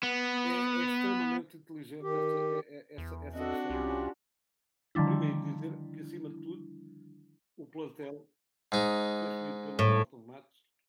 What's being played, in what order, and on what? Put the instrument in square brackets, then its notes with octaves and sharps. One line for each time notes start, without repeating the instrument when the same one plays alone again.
[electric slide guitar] B3
[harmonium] D#3 G4
[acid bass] E2
[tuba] C4 [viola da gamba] D4 F#4 [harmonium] A4 D#5
[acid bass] C2 [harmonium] C#4 F4 G4
[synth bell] D3 D#3 F3 G3 D4 E4
[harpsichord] G#2 D#4
[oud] A2